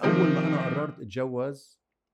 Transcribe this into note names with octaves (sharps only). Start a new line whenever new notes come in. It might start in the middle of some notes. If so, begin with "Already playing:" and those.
C3 D#3 F3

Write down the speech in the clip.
أول ما أنا قررت أتجوز